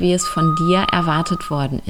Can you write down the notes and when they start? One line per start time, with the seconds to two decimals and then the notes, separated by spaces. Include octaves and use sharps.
0.21 D#6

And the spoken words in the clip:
wie es von dir erwartet worden